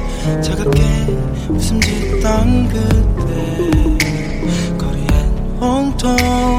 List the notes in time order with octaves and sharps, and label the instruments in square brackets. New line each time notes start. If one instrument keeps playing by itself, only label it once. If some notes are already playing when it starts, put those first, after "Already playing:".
Already playing: [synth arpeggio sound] G4
[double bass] D#3
[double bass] D3 [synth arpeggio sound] G#4
[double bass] C3 [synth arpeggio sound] G4
[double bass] F2 [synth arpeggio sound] D#4
[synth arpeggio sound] F4
G4
G4
G#4
[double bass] G2
G2
[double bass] C3 [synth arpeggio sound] F4
[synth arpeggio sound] D#4
F4
D#4
D4
D#4
[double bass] D#3 [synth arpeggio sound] D4
[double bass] F3 [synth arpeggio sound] D#4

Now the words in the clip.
차갑게 웃음 짓던 거리엔 온통